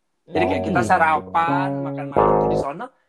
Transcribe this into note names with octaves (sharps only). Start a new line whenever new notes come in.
F#2 G5
C#3 C#4
G#1 G#2 G#4 A4 C5 C#5